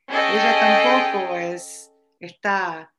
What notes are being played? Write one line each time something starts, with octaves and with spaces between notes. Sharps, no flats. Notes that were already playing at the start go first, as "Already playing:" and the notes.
C#4 G#4 A4 D#5 G5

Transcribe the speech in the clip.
Ella tampoco es, está